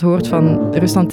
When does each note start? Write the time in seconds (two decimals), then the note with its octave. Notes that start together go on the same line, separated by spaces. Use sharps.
0.16 A#2
0.31 A#2 D#4
0.45 A2 D4
0.60 A2
0.75 A2 D#4
0.89 A2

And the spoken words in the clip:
hoort van Rusland